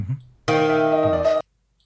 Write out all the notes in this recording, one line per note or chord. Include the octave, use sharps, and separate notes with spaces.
D#3 F5
E5
D#5
D#5
D5
D#5